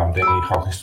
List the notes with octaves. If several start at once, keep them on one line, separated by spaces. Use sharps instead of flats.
D7
E6
B5